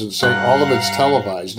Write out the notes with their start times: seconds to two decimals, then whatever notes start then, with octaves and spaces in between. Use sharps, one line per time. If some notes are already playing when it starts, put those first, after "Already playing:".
0.23 G2 F5 F#5 A#5 F#6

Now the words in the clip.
and saying all of it's televised.